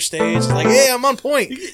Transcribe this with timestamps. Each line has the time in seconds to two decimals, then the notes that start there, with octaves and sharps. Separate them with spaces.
0.19 A3 B4 D5
0.34 B2 A4 C5
0.50 B2 G4 B4
0.65 A3 G4 B4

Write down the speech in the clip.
stage. It's like, yeah, I'm on point.